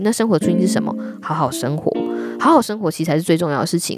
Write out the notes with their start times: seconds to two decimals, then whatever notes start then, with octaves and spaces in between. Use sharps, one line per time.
0.41 G3 A3 C#4 D#4 C5
1.52 E4
1.94 A#3 D4 F4 G#4 A#4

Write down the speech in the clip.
那生活初心是什么？好好生活，好好生活其实才是最重要的事情。